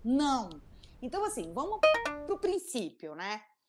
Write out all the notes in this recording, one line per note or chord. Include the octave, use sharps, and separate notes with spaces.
D#5
A#4
D4